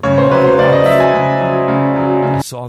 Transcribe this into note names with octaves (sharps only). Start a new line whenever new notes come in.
C#3 C#5
C5
F#3 B4
C5
C#3 D5
D#5
F#3 E5
G#5
C#3
F#3
C#3
F#3
C#3